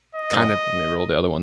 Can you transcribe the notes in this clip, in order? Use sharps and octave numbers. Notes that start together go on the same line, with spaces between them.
D#5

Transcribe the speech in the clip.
kind Oh, of. Let me roll the other one.